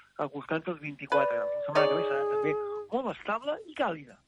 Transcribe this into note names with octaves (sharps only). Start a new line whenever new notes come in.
B4 D5
D#4 G#4 C#5 D5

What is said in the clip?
al costat dels 24 graus. La setmana que ve serà també molt estable i càlida.